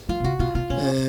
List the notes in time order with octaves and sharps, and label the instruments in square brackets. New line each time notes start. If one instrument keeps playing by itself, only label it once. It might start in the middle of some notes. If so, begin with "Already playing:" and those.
[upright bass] F3 [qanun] F4
[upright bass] B2
[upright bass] C#3 [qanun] F#4
[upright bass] B2 [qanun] F4
[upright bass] B2 [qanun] F4
[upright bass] B2 [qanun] C#4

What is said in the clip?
Y,